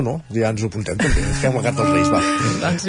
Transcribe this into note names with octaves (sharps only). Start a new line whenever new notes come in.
C#3
D4 D#6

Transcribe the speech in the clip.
no, ja ens ho apuntem també. Fem la carta als Reis, va. doncs